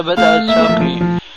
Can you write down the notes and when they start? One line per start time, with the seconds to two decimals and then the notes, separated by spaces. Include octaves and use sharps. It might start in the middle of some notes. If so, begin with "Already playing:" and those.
0.17 A3 F5
0.48 A#3 E5
0.59 A3
0.69 F3
0.80 F3
1.01 F3